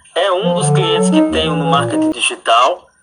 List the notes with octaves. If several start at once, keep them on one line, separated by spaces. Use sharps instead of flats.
F3
D3
A4
F#3
D#4
D#2
E3
E3
A#2
D#4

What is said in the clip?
É um dos clientes que tenho no marketing digital.